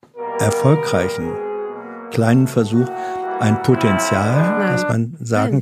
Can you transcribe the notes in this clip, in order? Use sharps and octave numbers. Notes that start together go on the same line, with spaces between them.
B2 G3 A#3 A#4
A#2 G3 B3
B2 G#3 C4 G#4
B2 F#3 A#3
B2 F#3 A3
A2 F#3 A#3 F#4
E3 G3 A#3
A2 F3 A3 C4 E4
B2 G#3 B3 D4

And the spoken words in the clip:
erfolgreichen kleinen Versuch ein Potenzial, Nein. dass man sagen Nein.